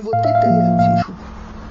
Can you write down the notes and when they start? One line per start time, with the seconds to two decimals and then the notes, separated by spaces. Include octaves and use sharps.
0.13 A2 F5
0.25 E5
0.35 F5
0.46 F3 A#3
0.79 A2 F5